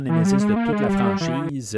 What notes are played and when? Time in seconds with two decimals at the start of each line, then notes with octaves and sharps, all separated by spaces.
0.09 E3
0.25 G3
0.40 G#3
0.56 A#3
0.72 G#3
0.89 G3
1.21 E3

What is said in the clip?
némésis de toute la franchise.